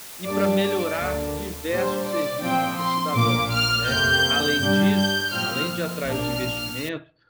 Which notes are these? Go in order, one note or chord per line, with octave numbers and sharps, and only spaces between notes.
G2 G3 A#3 D4 D5
D5
D2 D3 A#3 D4
A#2 G3 D4 C5
D5
A#2 F3 C4 G5
C6
A#1 A#2 A#3 D6
F6
F2 C3 A#3 G6
G2 G3 D4
G6
A#2 F3 C4 F6
A#1 A#2 A#3 D4 F6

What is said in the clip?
e para melhorar diversos serviços para o cidadão. Né? Além disso, além de atrair os investimentos,